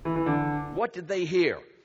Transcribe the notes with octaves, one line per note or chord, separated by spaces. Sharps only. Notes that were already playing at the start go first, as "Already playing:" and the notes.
E3
E3
D3